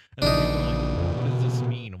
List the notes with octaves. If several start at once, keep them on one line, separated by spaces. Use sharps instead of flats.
A#1 A#2 C#3 E3 D4 D#4
F2
B2